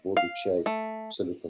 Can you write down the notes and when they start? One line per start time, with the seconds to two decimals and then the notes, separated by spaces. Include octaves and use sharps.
0.17 F5
0.66 A3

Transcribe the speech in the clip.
воду, чай, абсолютно